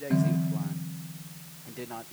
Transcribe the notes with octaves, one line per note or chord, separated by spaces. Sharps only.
D3 E3 F#3 C4